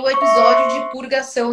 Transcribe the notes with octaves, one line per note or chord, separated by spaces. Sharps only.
C#6
E5
C#6
C5
C6